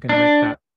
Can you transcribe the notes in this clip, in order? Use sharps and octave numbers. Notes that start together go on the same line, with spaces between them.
D4